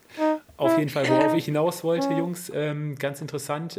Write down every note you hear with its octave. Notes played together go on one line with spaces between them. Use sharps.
D#4
E4
D#4
C#4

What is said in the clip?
Auf jeden Fall, worauf ich hinaus wollte, Jungs, ähm, ganz interessant.